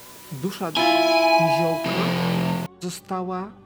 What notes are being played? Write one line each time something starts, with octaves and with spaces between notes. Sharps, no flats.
E4 F4 G#5
F2 C3